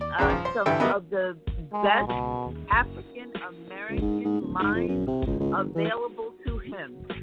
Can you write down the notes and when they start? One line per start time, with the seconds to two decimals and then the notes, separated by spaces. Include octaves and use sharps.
0.01 D5
0.18 B1 F#2 C#3 D5 G5
0.30 F3
0.45 C5
0.66 D2 G2 E3 A4 E5 G5
0.80 B3 G4 A#4 B4 D#5 E5
1.73 G#3
2.07 B2
3.89 C#2
4.01 G#2
4.25 G#2
4.41 D1
4.61 G#2
4.74 F2
4.88 F#2
5.07 C3
5.27 C#2
5.40 C#2
5.56 G1
5.75 E3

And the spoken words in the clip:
uh, some of the best African American minds available to him.